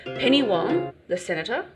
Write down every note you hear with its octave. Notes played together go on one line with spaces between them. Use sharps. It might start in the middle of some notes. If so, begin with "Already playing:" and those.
C3 F5
E5
G3 F4 F5
C3
E3
C#3 F4 F5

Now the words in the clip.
Penny Wong, the senator.